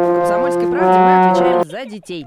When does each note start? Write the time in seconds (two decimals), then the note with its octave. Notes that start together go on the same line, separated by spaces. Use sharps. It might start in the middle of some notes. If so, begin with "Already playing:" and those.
Already playing: F3
0.78 F#3
1.33 F3